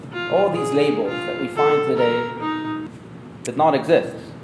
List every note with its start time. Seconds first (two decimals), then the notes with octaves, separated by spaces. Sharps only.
0.12 F4
0.52 G#4
1.07 F4
1.56 A4
1.97 A#4
2.39 D#4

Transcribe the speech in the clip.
all these labels that we find today did not exist,